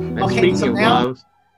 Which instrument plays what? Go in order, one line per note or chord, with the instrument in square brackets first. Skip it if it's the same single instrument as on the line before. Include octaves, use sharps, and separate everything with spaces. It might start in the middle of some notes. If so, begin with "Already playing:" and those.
Already playing: [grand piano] E2 [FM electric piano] F#4
[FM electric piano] B3
[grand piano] B2 G3
[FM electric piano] B3
[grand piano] G2 [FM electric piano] D4
[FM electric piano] B3
[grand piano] E3 A#3 [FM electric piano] F#4